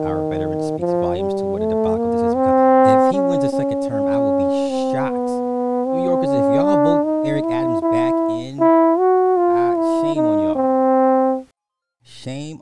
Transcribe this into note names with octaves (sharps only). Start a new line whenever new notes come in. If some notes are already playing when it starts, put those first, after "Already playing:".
Already playing: D#3
F3
G3
A3
A#3
C4
C#4
C#4
C#4
C4
B3
C4
C#4
D4
D#4
E4
E4
E4
F#4
F4
E4
D#4
C4